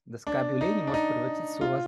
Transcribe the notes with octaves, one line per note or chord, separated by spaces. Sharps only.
D4
D#4
D4
D#4
F4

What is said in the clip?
Доска объявлений может превратиться у вас